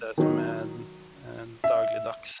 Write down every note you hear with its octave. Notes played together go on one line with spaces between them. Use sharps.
D#3 F#3 D#4
E5